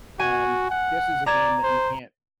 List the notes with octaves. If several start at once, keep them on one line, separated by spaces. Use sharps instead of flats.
F#4 G#5
F#5
D5 A#5 G#6 E7
C5